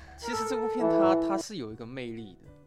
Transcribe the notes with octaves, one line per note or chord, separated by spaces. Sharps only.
A#4
A4
E3